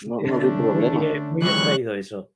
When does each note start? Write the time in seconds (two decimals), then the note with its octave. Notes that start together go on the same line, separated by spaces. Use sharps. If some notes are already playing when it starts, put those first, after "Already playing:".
0.25 D3 A3 C#4 D4
1.42 E3 F#3 G#3 C#6 F#6